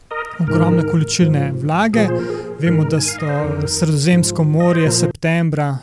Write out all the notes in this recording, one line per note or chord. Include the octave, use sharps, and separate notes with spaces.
A#4 D#5
G#2 D#3 A#4
G#2 F3
A#2 F3 G#4
C5
A#4
G#4
G#2 D#3 A#4
G#5
F5
D#5
C5
F2 D#3 A#4
G#2 F3
D#5
C5
A#2 F3 A#4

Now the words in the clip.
ogromne količine vlage. Vemo, da so Sredozemsko morje septembra